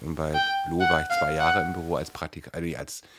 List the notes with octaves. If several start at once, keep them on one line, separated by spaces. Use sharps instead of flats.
G5
F#5
F5
F#5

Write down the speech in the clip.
Und bei Lo war ich zwei Jahre im Büro als Praktik also als